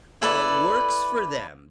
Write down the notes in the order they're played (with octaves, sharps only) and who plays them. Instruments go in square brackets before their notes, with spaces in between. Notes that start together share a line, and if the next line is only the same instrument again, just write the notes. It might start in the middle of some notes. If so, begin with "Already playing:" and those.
[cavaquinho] E4 A4 B4 D5